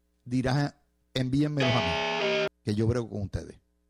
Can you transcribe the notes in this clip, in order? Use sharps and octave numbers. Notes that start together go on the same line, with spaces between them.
G#4 E5
G4 D#5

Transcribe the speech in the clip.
dirán envíenmelos a mí, que yo brego con ustedes,